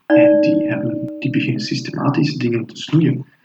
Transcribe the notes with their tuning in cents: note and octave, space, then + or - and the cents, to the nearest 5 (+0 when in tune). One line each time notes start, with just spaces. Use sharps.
D#4 +0 D5 +0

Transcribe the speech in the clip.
En die, hebben, die beginnen systematisch dingen te snoeien.